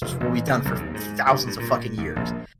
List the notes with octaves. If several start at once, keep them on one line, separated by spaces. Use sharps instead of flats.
F1
A1
C#3
B1
D#2
G#2
G2
G2
A#2
D#2
A#1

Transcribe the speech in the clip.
It's what we've done for thousands of fucking years.